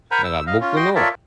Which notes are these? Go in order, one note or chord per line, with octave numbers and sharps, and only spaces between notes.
A#4 C5 F#5 G#5 A#5 B5
E6
D#5 F5
C#4 F4
F#4 D#5 G5 C6
F4 A4 A#4 C#5 D5 E5